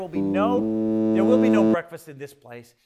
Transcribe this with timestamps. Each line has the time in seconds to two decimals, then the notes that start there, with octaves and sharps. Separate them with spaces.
0.15 G2
0.57 G#2
0.60 A2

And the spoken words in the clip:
will be no there will be no breakfast in this place.